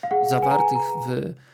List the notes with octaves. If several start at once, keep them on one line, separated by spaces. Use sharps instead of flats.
F5
G#4 F#5
B4 G#5
A#5
G#5
B4 A#5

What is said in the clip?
zawartych w